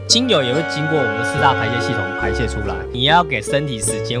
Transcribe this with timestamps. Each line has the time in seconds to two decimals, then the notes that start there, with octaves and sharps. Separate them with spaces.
0.25 C#4 F#5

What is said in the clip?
精油也会经过我们的四大排泄系统排泄出来，你要给身体时间。